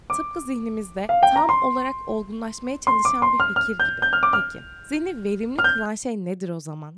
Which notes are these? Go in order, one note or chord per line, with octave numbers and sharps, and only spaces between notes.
D6
F5
G5
A#5
C6
C6
D6
C6
F6
F6
G6
G6
F6
D6
F6
F6
G6